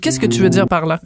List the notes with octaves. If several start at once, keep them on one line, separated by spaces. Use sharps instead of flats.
C3
A#2
C3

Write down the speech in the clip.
Qu'est-ce que tu veux dire par là?